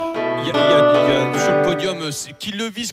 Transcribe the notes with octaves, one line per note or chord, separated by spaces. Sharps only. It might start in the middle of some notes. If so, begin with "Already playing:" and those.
Already playing: E4
B2 A3
B2 A3 D4
B2 A3 B3
D3 G3